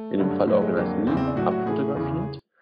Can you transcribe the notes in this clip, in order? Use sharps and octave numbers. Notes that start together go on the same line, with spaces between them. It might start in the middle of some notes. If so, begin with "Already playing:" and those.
Already playing: A3
G2 D3 F#3
A2 F#3
G#3
F2 D3 F#3 A#3
E2 C#3 E3 C4
C4
D4
A2 F#3 F#4
F#4
A2 E3 G#4
E2 C#3 E3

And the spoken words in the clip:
In dem Fall Organize Me abfotografiert.